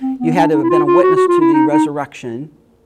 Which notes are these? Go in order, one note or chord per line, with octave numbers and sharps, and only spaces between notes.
C4
B3
D4
D#4
E4
F4
F4
F#4
F#4
F4
E4
D#4
D#4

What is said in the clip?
You had to have been a witness to the resurrection,